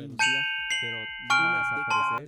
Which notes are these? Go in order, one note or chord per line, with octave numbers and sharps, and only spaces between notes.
A5 G6 C#7 D#7 F7 F#7
C7 F#7
G#5 C#6 F6 D7
A5 C6